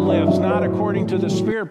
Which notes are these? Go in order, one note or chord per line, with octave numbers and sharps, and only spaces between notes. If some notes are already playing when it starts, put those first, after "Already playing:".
Already playing: G2 E3
E5
F#2 F#3 E5
D#5
C5
A2 F#3 F#4
A2 F#3 A3
G3
A2 F#3 A3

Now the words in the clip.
lives not according to the Spirit,